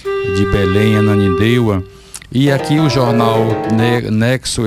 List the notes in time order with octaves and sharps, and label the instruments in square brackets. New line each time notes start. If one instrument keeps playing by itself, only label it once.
[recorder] G4
[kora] F3
D#3
E4
A#2
C#3
A3
F3
D#3
E3
B3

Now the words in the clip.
de Belém, Ananindeua. E aqui o jornal Nexo,